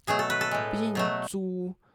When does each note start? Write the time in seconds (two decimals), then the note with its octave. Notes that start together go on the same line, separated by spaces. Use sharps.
0.07 B2 F#3 A3 G#4
0.19 A4
0.30 B4
0.41 A4
0.51 A2 G#3
0.95 B2 F#3 A3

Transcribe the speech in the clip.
毕竟猪